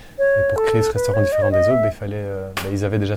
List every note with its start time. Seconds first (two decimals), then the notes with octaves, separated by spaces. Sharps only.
0.18 C#5
0.56 A4
0.95 B4
1.14 C#5
1.32 D#5
1.42 C#5
1.52 D#5
1.71 E5